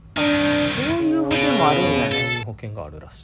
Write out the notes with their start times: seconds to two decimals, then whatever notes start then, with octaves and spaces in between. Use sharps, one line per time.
0.17 C2 D#3 D4
0.99 C#3
1.32 B2
2.11 A4